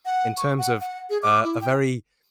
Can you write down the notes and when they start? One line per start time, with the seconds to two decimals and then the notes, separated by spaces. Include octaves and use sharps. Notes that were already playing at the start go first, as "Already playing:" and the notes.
0.06 F#5
0.37 C#6
0.59 F#5
0.81 F#5
1.10 G#4
1.22 D6
1.44 E4
1.61 G5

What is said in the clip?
in terms of uh, a very